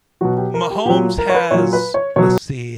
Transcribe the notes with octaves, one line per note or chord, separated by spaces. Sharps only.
B2 F#3 F#4
G4
A#4
G4
A#2 F#3 G4
A#4
C#5
B4
A#2 F#3 C#5
B4
C#5
B2 F#3 C#5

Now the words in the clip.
Mahomes has, let's see,